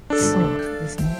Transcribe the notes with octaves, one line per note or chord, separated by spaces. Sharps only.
D4 A4